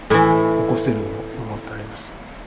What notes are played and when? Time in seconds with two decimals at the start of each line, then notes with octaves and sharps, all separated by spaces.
0.10 A2 E3 E4